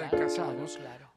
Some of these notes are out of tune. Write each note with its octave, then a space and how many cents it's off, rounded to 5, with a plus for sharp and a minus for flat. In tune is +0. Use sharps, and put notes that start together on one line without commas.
D4 +0 F4 +0 A4 -40